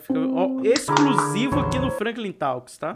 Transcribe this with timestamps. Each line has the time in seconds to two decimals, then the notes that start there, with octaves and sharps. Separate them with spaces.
0.09 C4
0.88 D3 E4 G#4 A#4 D6
1.52 A#1 E2 D3 C5 C#5